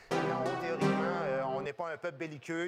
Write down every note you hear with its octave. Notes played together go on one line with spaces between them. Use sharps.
C3 E3 G3 B3 G4
F#4
D#3 G3 C4 G4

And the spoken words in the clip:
non, théoriquement, euh, on n'est pas un peuple belliqueux.